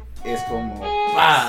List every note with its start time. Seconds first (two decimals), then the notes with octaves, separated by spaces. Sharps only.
0.22 F#4
0.82 G#4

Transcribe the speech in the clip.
es como ¡pa!